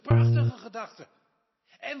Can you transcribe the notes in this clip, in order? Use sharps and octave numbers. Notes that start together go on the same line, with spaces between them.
A#2